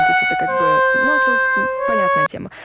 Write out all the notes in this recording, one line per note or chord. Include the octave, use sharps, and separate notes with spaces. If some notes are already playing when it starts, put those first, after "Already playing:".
Already playing: F#5
C5
C#5